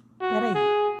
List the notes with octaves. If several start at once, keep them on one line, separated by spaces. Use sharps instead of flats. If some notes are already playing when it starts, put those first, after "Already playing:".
F#4
G#4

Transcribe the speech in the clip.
peraí,